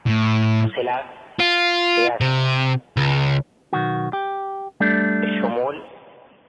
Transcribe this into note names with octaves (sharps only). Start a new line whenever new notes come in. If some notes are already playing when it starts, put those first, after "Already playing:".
A2
F4
C3
C#2
B1 D#3 F#4
G4
G3 A3 D4